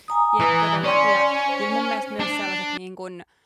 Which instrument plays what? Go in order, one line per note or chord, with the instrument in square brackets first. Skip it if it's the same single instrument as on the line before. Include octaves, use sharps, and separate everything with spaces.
[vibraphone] G#5 A#5 D#6
[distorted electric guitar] E3
[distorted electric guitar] C#4 [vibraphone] D5 C6
[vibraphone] C5
[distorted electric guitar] D4